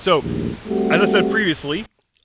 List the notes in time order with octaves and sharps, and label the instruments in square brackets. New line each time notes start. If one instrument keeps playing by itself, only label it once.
[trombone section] A#1 D#2 A2
G3 A3 C4 F#4 G4